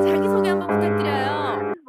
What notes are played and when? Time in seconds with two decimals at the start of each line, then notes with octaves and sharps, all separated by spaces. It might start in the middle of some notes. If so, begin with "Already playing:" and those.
Already playing: G2 G3
0.69 G#2